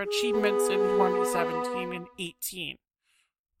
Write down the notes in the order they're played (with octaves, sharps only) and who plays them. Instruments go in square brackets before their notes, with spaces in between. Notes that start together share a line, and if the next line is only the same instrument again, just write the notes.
[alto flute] G#4
[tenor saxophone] B3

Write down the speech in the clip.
achievements in 2017 and 18.